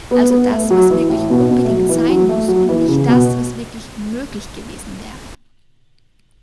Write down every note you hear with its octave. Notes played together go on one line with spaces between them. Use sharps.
B3
B3
A3
F#3
E3
A2
B2
B2
A3
F#3
E3
F#3
A3
F#3
E3
C#3
B2